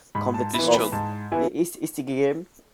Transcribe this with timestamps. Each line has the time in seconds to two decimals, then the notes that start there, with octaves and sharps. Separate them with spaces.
0.15 G#2 B5
0.34 A5
0.54 E3 B3 E4 B5
0.73 B5
0.92 G#2 A5
1.32 E3 B3 E4 G#5